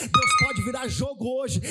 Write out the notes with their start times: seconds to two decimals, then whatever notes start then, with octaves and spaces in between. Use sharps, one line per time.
0.14 D#6
0.22 C#7
0.30 D#6
0.38 C7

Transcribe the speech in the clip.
Deus pode virar jogo hoje.